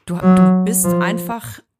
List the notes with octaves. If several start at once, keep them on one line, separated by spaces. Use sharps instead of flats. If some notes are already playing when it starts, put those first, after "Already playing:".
F#3
F3